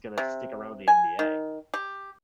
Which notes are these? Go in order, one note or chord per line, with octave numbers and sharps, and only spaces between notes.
C3
G#5
D#3
G4